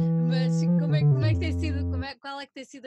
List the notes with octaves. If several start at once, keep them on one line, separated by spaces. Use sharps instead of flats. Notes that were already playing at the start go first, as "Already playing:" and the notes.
Already playing: E3
F3
E3
D3
D3
C3
A2
F2